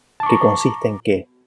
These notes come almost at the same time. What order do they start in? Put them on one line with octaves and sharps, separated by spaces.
A5 D6 C#6 A#5